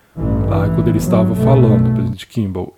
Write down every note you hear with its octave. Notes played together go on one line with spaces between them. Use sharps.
A1 G2 E3
E3
G1 G2
F#3
B1 B2 A3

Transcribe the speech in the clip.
Lá quando ele estava falando, o presidente Kimball.